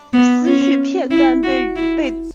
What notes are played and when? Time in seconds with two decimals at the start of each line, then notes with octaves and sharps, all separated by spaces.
0.13 B3
0.46 C#4
1.11 E4
1.43 F#4
1.76 E4